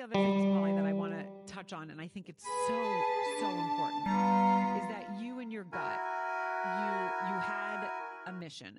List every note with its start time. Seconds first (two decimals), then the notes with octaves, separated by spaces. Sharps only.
0.14 G3
2.45 G#4 B4 B5
2.82 A5
3.29 D4
4.06 G3 B3 F4 A#5
5.72 E4 F#4 A#4 G#5